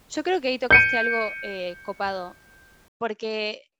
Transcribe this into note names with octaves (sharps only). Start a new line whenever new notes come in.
G6 C#7 D#7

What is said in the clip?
Yo creo que ahí tocaste algo eh, copado, porque